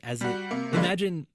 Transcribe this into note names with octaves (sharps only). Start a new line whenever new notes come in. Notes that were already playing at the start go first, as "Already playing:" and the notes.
G3 F#4
C3 A#3
D3 G3 G#3 A#3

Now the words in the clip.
as it imagine